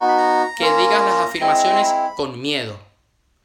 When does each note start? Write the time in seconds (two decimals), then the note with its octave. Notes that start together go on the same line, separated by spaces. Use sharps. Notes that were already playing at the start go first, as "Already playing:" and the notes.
Already playing: B3 D#4 F#4
0.08 B5
0.18 A#5
0.59 A#3 C#4 F4
0.94 B5
1.00 A#5
1.41 G#3 C4 E4
1.73 C6
1.82 B5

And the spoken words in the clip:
que digas las afirmaciones con miedo,